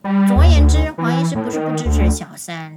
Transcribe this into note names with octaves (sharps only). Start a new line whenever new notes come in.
G3
D#2
D2
E3
A2
D#3
D2